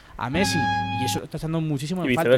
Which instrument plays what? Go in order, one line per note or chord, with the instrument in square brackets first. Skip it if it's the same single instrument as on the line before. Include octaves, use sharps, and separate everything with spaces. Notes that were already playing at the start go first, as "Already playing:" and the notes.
[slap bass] G#2 F#3 C4 [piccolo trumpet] G#5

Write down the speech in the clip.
a Messi y eso lo está echando muchísimo en falta.